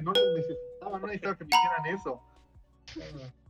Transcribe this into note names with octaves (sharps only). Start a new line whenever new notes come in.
B4
F#5 A#5 B5